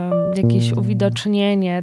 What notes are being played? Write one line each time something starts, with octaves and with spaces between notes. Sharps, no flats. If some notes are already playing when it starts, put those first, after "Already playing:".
D5
A#2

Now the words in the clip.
jakieś uwidocznienie